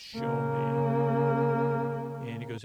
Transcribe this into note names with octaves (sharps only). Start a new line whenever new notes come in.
C#3 A#3